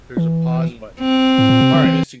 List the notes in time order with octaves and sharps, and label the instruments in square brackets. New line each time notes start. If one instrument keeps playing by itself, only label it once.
[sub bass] E3
[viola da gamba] C4
[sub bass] A2
A#2
C3
D3
E3